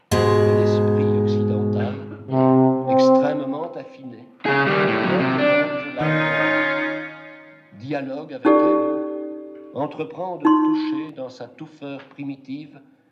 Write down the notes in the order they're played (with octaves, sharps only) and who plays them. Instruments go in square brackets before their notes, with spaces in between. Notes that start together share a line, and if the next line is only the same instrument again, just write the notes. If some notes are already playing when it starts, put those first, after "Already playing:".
[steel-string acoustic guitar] G#2 B2 G#3
[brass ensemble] C3
C4
[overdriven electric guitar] C#3 G#4
D#3 G3
A2
D2 F#3
C3
D4
[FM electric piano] D#3 [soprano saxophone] C#4 [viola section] D#4 [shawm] F4
[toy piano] C#4 D#4 G4 A4 D5
D#4 C6